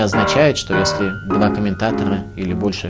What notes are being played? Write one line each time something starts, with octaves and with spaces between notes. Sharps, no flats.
D#2 D#3 G3 F6
D#2 D#3 G3 F#6
F6
C#2 C#3 F#3 D#6
C#2 C#3 F#3
A2 F#3